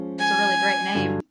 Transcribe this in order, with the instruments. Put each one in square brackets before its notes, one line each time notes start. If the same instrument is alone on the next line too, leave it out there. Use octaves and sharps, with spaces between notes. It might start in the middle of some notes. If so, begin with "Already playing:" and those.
Already playing: [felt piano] F3 G#3 C#4
[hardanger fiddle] G#5
[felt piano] G2 D3 F#3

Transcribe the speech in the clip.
That's a really great name.